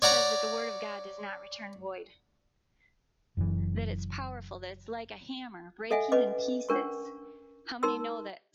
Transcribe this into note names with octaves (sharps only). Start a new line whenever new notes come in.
C#5 D5 F#5 A#5
F#1 F#2 C#3 E3
A4 D#5 E5 F#5 G#5
C#4 B4 D#5 D6
C#4 D4 A#4 C#6
D#4 A#4 C6 E6